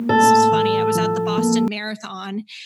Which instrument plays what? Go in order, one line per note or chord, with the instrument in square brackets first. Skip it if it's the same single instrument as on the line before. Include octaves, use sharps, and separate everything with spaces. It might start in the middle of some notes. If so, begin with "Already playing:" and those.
Already playing: [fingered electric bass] A#3
[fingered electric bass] A2 [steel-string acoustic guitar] A4
[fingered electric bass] E3
F3
A#3